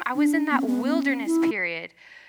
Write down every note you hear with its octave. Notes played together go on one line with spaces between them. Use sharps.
D4
B3
C#4
B3
C#4
E4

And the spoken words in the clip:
I was in that wilderness period.